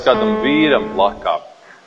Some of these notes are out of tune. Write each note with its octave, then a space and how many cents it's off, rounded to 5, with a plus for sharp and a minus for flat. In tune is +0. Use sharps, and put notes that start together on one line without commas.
A3 -35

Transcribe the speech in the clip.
kādam vīram blakām.